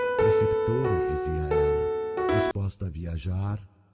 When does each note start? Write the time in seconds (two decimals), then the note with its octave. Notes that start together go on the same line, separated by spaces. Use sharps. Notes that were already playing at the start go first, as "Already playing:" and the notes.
Already playing: B4
0.19 A4
0.84 F#4
1.51 A4
2.17 F#4
2.29 E4